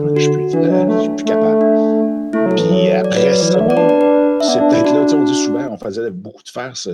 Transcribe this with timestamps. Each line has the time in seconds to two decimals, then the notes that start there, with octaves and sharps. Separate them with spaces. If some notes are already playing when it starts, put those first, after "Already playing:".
Already playing: D3
0.16 F#4
0.53 E3 D4
0.70 F#3
0.88 A3
1.25 A3
1.61 D4
2.33 A3 E4
2.46 F#3 A4
2.59 E3
2.71 F#3
3.04 D5
3.16 B4
3.41 E3 D5
3.51 F#3
3.60 A3
3.68 B3 D5
3.77 D4 B4
3.89 D5
4.01 B4
4.40 D4 E5
4.48 B3 D5
4.61 D4
4.73 E4 D5
4.85 D4 F#4